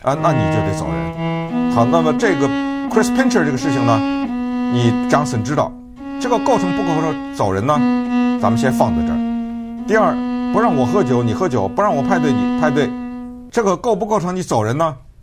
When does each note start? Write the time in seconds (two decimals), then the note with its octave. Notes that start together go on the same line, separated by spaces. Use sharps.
0.14 D#3
0.83 E3
1.18 E3
1.52 B3
2.22 C#4
2.90 B3
3.60 C#4
4.28 B3
6.01 C#4
7.74 B3
8.09 B3
8.43 A#3
9.82 B3
11.89 B3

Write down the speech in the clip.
啊，那你就得走人。好，那么这个 Chris Pincher 这个事情呢，你 Johnson 知道。这个构成不构成走人呢？咱们先放在这儿。第二，不让我喝酒，你喝酒；不让我派对，你派对。这个构不构成你走人呢？